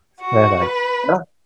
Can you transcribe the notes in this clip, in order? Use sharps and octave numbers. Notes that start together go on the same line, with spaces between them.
F#4
B4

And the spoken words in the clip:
Verdade. Né?